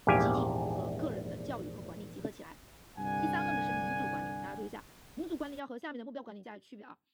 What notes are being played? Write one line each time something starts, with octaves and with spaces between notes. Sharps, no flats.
A#1 E2 G#2 G4 F5 G#5
C2 G2 D3 D5 F#5 G#5